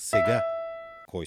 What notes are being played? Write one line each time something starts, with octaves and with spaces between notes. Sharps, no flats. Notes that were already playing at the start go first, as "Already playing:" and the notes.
E5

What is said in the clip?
Сега кой